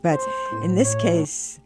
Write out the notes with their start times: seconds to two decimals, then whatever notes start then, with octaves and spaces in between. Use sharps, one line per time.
0.12 C5
0.52 A2
0.84 C#5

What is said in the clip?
But exactly. in this case,